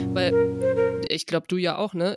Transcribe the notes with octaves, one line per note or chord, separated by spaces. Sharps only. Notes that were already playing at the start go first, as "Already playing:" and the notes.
Already playing: F#2 A#2
A#4
C5
A#4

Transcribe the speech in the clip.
Weil ich glaube, du ja auch, ne?